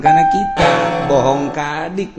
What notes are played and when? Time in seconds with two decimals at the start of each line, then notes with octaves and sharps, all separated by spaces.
0.05 G5
0.57 D3 E3 F#3